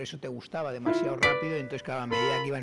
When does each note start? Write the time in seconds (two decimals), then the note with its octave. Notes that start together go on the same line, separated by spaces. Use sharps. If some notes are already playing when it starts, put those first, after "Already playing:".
0.86 E4 F4
1.23 B4 D5 B6
2.11 F4 A4 A#4 B5